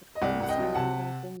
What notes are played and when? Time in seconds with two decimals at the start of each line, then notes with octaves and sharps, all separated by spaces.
0.15 D#5
0.22 C2 D5 F#5
0.40 C2 F#5
0.48 D#5 G5
0.58 F#3
0.75 C3 F#5 A5